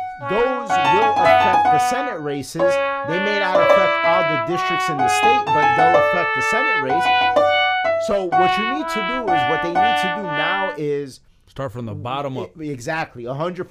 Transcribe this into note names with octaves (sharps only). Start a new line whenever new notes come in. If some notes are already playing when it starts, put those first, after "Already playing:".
Already playing: F#5
C#4
C#4 F#5
A5
G#5
B3 G#5
E5
F#5
A5
G#5
B3 F#5
C#4 C#5
D4
E4 D5
C#5
D5
E5
F#4
G#4 F#5
G#5
A4 A5
G#5
F#5
D5
B4 F#5
F#5
F#5
D5 F#5
E5
F#4 F#5
E4
D4 F#5
D4 F#5
D4